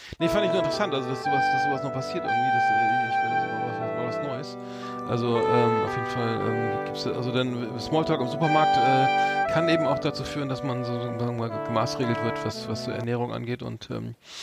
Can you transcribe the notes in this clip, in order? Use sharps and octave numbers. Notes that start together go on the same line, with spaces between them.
B2 A3 E4
G4
G2 D3 B3 G5
E5
B2 A3 G5
G2 E3 A3
E5
B2 G3 B3
D5
B2 B3 A4
G4
D3 G3 B3 G4
A2 G3 B3
E4
D3 G3 B3 G5
G2 D3 B3 E5
D5
B2 B3
D3 A3 E4
E4
B2 A3